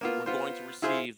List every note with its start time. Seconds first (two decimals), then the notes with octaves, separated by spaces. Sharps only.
0.01 A#3 B3 F4
0.26 B3 F4 C5
0.82 E4 F4 G#4 C5